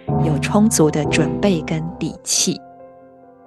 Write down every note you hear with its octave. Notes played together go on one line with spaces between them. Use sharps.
E2 D3 A3
C2 C3 E3 B3